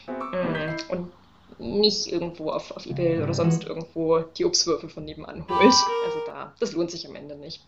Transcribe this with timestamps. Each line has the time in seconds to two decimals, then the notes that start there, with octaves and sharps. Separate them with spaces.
0.08 B3 C4 F#4 G#4 E5
0.21 C#6 D6 E6
0.42 D#3 G3 A#3 B3 C#4 D#4
0.55 G6 G#6 B6 G7
0.67 E4 D#5 C7
2.90 C#2
3.17 G#2 C#3 G3
3.43 E3 F3 G#3 F#4
5.49 G4 B5
5.88 A#4